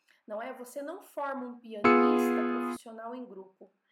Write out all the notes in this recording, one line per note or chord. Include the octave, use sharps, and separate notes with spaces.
B3 F4 G#4 D#6 E6 C#7